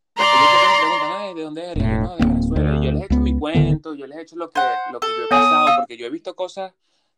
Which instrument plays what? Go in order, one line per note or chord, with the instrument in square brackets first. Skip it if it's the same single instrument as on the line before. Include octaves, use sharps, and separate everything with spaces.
[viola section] D5 A#5 C6
[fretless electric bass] E1 A2
D1 A2 A#3 C4
D2
C#2 B3
D1 D3 D#3 B3
[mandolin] C5 F#5
A4
[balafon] B3 C#5 G#5 [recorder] D#6
[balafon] F5 [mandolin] E6